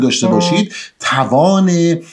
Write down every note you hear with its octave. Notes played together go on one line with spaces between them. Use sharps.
F#3
F3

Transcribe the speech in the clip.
داشته باشید توان